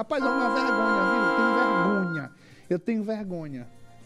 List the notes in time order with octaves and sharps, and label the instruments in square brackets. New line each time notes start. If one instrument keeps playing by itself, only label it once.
[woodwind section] A#3 C4 C#4 E4 C6 F6